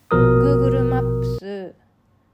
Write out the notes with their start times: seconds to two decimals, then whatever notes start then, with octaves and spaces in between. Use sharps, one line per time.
0.11 A#1 B2 F3 A#4 D#6